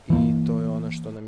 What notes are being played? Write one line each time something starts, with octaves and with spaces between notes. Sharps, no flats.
E3 A#3